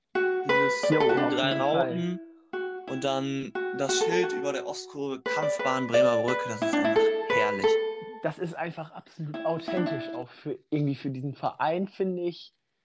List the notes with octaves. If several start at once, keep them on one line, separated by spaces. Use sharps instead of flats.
F#4
B4
D5
B4
A4
F#4
D4
E4
F#4
E4
F#4
F#4
A4
A4
F#4
B4
D5
B4
D5
B4
E4
D4
E4
A4
B4
A4
E4
E4
D4
E4